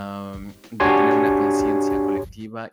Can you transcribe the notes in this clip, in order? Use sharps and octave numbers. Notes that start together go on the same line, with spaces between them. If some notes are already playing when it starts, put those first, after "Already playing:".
D4 F#4 G4 C#5 G#5 C6